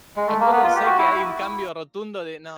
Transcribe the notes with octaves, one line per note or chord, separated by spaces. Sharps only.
G#3
A3
A#3
B3
F4
G4
F#4
E4